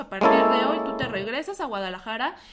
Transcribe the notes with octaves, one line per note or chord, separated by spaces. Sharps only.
G#3 A#3 C#4 E4 A4